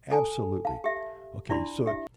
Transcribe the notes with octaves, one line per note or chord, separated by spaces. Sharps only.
A4 G#5 A5
F5 A5
G4 E5
D4 E4 F4 D5 B5 C6
G4 E5